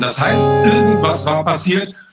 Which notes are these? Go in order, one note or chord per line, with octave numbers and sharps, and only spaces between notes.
G2 C#3 C4 D#4 G#4